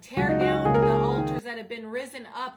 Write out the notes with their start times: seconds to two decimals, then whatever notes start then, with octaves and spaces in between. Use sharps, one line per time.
0.17 C#2 C#3 F#3 F#4
0.29 D#4
0.41 F#4
0.53 F#4
0.65 C#2 C#3 A#3 G#4
0.74 A#4
0.82 G#4
1.18 D#3